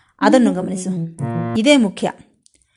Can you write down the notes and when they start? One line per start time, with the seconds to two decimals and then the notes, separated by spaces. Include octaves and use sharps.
0.21 C#4
0.29 D#4
0.44 C#4
0.60 F#3
0.75 F#3
0.87 F#3
0.97 E3
1.19 A#2 C#3
1.34 E3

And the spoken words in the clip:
ಅದನ್ನು ಗಮನಿಸು. ಇದೇ ಮುಖ್ಯ.